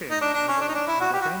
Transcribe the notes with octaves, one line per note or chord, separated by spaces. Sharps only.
D#4
D4
D4
C#4
D4
D#4
D4
E4
F#4
G4
F#4